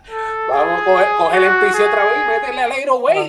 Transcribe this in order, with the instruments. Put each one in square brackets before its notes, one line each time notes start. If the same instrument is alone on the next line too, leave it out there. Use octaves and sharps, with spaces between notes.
[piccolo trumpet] A4
G#4
F#4
G#4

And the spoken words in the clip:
Vamos a coger, coger el piso otra vez y métele al aero, güey.